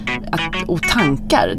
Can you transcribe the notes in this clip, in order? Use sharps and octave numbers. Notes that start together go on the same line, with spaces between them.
B2
E3
F#3
F#4
G4